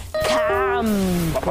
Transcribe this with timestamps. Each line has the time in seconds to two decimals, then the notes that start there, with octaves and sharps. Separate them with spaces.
0.14 D#5
0.50 G4